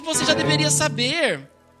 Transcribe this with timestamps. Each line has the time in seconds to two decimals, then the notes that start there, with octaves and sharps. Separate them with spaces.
0.14 B3
0.21 C4
0.29 A2
0.36 F3
0.43 D3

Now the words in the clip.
você já deveria saber.